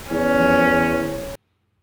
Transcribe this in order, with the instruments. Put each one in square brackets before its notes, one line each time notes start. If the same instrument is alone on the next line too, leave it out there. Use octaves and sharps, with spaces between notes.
[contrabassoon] E2 [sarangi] C#4